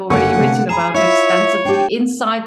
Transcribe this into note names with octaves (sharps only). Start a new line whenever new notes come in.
F#1 D3 A#3 C#4 A4 F#5 C#6
C3 A3
G#4 A#5 B5 E7
E4 F4 C#5 E5
D4 G4 G5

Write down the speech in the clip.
already written about it extensively inside